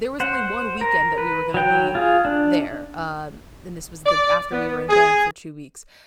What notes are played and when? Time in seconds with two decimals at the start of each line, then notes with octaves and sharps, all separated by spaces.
0.20 C5 F#5
0.81 A#4
1.18 B4
1.54 F#3 G5
1.95 F4 G#4
2.25 D4
4.05 D5
4.51 B3
4.90 G#4